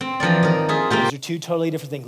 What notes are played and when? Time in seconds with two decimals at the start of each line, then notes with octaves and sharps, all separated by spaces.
0.01 C4
0.20 E3 F3 A#4 D5
0.43 D#3 A#4
0.69 F4 G#4 E5
0.90 A#3 C4 F4 G4